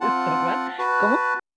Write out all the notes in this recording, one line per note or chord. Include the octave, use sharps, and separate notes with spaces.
C4 F4 F#5 A5
F#4 B4 A5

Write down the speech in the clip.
¿Estorbar? ¿Cómo?